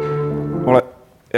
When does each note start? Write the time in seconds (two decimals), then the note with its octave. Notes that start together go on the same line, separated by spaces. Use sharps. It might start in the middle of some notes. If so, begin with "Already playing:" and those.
Already playing: D2 A4
0.11 D3
0.31 A3
0.53 F3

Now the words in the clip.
ale,